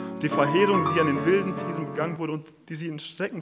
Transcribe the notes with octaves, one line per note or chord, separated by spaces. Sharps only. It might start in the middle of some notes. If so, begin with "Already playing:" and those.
Already playing: A2 F#3 C#4
C#3 E3 A3 D4 C#6
B5
B5
F#2 C#3 E3 C#6
D6
C#6
D3 A3 C#4
C#3 F#3 A3 D4
D3 G#3 D4